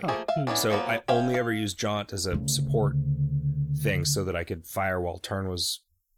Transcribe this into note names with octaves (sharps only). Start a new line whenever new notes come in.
F3 A3 A#3 G#4
E5 F5
E3 B3 C#4 D4
F3 F#3 A#3 B3
C#4 C5 E5 F5 G5
F5
D2 C#3